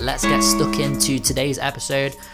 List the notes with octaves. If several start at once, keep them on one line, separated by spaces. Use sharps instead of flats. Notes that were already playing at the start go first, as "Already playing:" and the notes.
G#3 E4 C#5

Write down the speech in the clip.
Let's get stuck into today's episode.